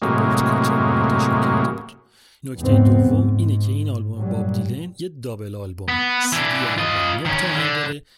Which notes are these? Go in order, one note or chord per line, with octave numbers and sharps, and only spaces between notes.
A2 C3 F#3 G#3 A#3
A#1 E2 G#2 C#3 B3 C4
G#2
G2 A#2 F#3 G3
B3
E3 D4
F4 D#5
D#3 C#4
D3